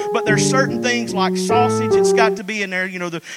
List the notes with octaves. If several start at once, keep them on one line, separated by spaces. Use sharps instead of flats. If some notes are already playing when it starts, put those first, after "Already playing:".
Already playing: G#4
D3 G3
A#2
F#3
A2 A4
F#3 G4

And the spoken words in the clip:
But there's certain things like sausage, it's got to be in there, you know, the,